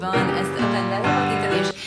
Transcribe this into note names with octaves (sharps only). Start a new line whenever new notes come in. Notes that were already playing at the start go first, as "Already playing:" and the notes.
F#2 C#3 E3 G3 A#3 A#4
G3 G4
A#2 G3
G2 D3 G3
E3 G3 F#4